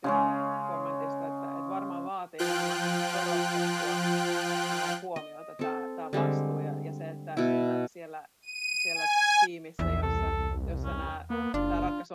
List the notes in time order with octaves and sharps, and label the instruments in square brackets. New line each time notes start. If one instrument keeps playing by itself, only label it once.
[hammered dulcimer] C#3 G#3 C#4
[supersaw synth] F3 F4 G5 F#6
[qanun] D#5
C4 A4
D3 G3 G#3 C4
B2 E4
[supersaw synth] D#7
G#5
[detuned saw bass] A#1 [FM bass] E2 [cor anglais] E5
[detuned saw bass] C2 [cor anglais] A4
[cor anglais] C#4
[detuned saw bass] A#3 [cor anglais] B3
[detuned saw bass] F#1 [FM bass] D4 [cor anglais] F4